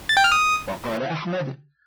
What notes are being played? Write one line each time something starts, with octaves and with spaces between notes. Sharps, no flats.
A6
G5
F6
D#6